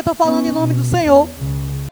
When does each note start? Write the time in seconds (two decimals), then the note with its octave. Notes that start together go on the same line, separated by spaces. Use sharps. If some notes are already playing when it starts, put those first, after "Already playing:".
0.25 B3 C#4
0.56 B2
1.01 E2
1.38 C#2 C#3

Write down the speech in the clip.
estou falando em nome do Senhor.